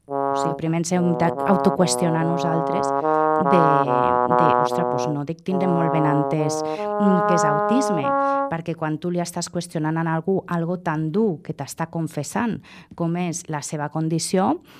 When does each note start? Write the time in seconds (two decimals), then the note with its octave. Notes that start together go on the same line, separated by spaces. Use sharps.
0.10 C#3
0.94 B2
1.36 C#3
1.77 B2
2.19 C#3
3.02 D#3
3.45 C#3
3.86 B2
4.28 B2
4.70 B2
5.52 C#3
6.36 D#3
6.77 G#3
8.03 C#4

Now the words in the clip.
O sigui, primer ens hem d'autoqüestionar nosaltres de, de ostres, doncs no dic tindre molt ben entès mm, que és autisme, perquè quan tu li estàs qüestionant a algú algo tan dur que t'està confessant com és la seva condició,